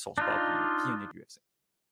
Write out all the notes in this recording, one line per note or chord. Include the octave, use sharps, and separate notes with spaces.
D4 D#4 F4